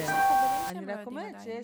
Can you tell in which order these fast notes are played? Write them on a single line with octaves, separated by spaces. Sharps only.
B4 G5 C#6